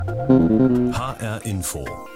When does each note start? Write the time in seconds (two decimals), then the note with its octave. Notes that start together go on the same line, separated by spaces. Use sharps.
0.29 C3
0.39 E2
0.49 A2
0.59 C3
0.69 B2